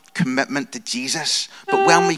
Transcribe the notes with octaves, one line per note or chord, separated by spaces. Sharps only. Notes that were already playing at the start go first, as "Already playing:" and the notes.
G4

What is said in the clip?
commitment to Jesus. But when we